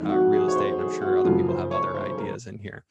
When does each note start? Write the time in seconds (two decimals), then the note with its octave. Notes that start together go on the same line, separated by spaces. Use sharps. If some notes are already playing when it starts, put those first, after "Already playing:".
Already playing: F2 D#3 G#3
0.09 F#4
0.33 G#4
0.48 C#5
0.56 C5
0.79 G#4
1.01 F#4
1.24 F#2 C#3 F3 A#3 F4
1.48 C5
1.71 C#5
1.95 C5
2.18 A#4